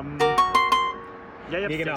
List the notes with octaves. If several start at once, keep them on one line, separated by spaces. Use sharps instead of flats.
F#4 A#4 D6
C#6
C6
C6